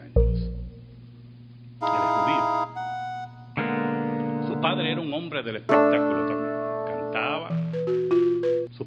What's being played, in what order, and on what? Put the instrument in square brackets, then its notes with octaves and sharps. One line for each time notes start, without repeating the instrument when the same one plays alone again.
[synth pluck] A#1
[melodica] D#4 E4 G#4 F5
F#5
[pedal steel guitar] D3 G#3 A#3 B3
[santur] A3 D4 E6
[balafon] E3
B4
F#4
F4
B4